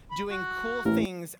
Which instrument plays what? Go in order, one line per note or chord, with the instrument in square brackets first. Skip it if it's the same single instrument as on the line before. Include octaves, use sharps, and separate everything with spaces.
[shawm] B5
F#4
[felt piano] A1 [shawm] A#4